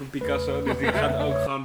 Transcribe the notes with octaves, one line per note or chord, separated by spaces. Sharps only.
E2 C#3 A3 B4
E2 C#3 A3 E5
C#5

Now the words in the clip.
een Picasso. Dus die gaat ook gewoon